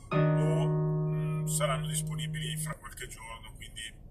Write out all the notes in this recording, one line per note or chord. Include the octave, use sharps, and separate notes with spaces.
D#3 D4 F#4 D#6